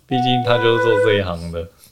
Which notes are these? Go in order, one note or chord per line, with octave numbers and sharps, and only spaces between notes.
F#5
B4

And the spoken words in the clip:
毕竟他就是做这一行的。